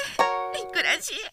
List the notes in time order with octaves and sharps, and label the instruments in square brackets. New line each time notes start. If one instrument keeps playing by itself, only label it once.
[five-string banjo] F#4 A#4 C#5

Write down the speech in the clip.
リクらしい。